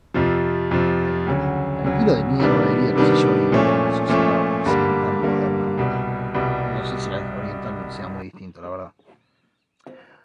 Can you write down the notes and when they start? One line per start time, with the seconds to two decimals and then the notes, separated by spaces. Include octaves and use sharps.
0.14 F2 C3 F3
0.71 F2 C3 F3
1.27 D2 C#3 F#3
1.84 D2 C#3 F#3
2.40 C3 D#3 G3 B3 D4
2.96 C3 D#3 G3 B3 D4
3.52 A#2 F3 A3 C#4
4.08 A#2 F3 A3 C#4
4.66 G2 D3 G3 A#3
5.21 G2 D3 G3 A#3
5.78 C2 B2 G3
6.34 C2 B2 G3